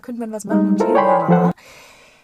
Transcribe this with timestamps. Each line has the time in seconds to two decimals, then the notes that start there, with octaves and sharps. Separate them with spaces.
0.47 G3 G#3 D#4
0.80 E4 F4 A4 A#4 C5
0.95 C#5 D5 G5 G#5 B5 C6
1.28 F3 F4 A4 C5 F#5